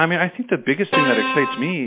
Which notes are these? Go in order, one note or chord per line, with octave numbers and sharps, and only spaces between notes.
C4 C5